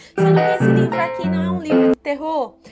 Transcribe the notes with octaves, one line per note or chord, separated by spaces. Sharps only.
E3 G3 G4
B4 D#5 F#5 A#5
C3 F#3 G3 A3
C5 A#5
F#2
C4 A4 C5 D#5